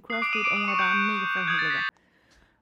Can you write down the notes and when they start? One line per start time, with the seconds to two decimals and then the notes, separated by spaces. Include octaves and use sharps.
0.10 D#6 F#6 C7
0.22 D6 D7
0.33 D#6 D#7
0.44 D6 D7
0.56 D#6 D#7
0.68 C#6 C#7
0.79 D#6 F#6 G6
1.37 G6
1.47 D#6 F#6 G#6
1.59 A6
1.70 B6